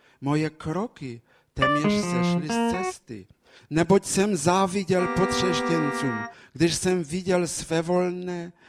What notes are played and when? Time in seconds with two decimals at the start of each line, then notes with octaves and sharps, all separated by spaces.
1.62 D5
1.84 G#3
2.03 F3
2.50 A#3
2.74 F#4
4.99 A#3 B3 G4 A#6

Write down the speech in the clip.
moje kroky téměř sešly z cesty Neboť jsem záviděl potřeštěncům, když jsem viděl své volné,